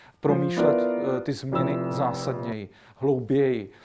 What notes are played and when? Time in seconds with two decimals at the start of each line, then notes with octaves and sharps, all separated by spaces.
0.29 F3 C5
0.57 B3 D4 E4 F4 A#4 B4
1.52 F1 F2 E4 E6